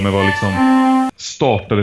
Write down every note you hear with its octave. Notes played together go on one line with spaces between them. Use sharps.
D5 A5
C4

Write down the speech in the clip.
men var liksom startade